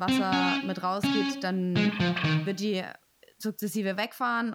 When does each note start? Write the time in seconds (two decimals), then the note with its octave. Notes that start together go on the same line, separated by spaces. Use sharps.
0.09 C4
0.33 C#4
1.04 C#4
1.77 G#3
2.00 F3
2.25 D#3